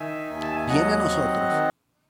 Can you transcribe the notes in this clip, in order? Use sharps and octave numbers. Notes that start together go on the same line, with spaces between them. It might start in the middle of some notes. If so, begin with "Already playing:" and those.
Already playing: D#3 D#4 E5 G#5
D#2
A5
G#5
F#3 D#5 F#5
C4
D#3